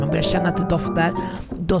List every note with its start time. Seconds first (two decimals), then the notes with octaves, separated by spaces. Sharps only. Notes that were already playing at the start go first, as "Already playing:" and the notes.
Already playing: A2
0.09 D5
0.24 G3 D5
0.35 G5
0.39 F#5
0.54 G3 D#6
0.85 A#2 D6
1.15 F#3 A#5